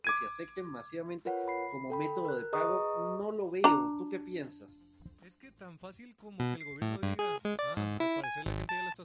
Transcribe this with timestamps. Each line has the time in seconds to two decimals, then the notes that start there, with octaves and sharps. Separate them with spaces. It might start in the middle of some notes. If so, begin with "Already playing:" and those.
0.04 D6 G#6 D#7
1.25 F4 A#4 B4 C#5 F#5
1.48 B5 C7
1.90 A4 G5 B5
2.25 A#4 F#6
2.53 G#4 B4 D#5 A#5 C#6 D#6
3.64 D4 A#5
6.40 B2
6.61 C7
6.82 A2
7.03 G2
7.19 G#4
7.45 G#3
7.59 D5
7.77 G#2
8.00 E4
8.24 G#5
8.46 G#1
8.69 A5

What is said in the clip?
que se acepten masivamente como método de pago, no lo veo. ¿Tú qué piensas? Es que tan fácil como que el gobierno diga, ah, al parecer la gente ya lo está